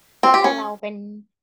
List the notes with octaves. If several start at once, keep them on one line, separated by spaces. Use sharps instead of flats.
C4
G4
C#4